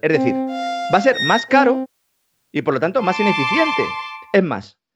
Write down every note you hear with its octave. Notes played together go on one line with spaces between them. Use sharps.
C4
F5
A#6
C4
A5 C6 D6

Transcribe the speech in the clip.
Es decir, va a ser más caro y por lo tanto más ineficiente. Es más,